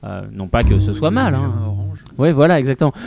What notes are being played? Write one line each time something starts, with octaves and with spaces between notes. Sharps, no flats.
G2 D#3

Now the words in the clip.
Non pas que ce soit mal. hein. Ouais, voilà, exactement.